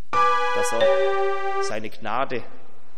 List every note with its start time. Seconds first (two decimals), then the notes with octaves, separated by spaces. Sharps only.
0.13 B4 G#5 D6
0.81 G4 C#5